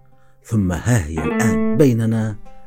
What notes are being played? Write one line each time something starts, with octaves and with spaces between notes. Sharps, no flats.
A#2
A#3
A3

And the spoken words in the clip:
ثم ها هي الآن بيننا